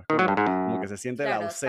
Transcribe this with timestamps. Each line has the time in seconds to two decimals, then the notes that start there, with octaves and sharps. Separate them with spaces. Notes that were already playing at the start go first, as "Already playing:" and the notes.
0.10 D#3
0.19 F#3
0.28 G2
0.37 G#2
0.46 F#2